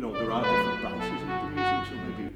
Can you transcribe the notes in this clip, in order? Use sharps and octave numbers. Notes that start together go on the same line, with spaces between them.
C3 F#3 A3 D5
B4
C3 F#3 B3 E4
A4
G2 E3 G3 F#4
F#4
A2 F#3 A3 D4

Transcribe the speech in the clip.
know, there are different branches of the museum, so maybe you